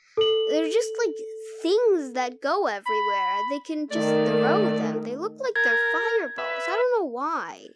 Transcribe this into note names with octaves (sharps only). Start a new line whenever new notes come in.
A4 F#7
B5
D#3 A3 D5
A#4 G#6
B4 E5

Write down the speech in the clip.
They're just like things that go everywhere. They can just throw them. They look like they're fireballs. I don't know why.